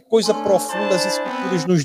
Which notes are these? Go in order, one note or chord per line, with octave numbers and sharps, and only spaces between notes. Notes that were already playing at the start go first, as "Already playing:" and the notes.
A3 C#4 D4 G#5 C6
D4 E4 C5 A5 C6
B3 C4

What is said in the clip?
coisa profunda as Escrituras nos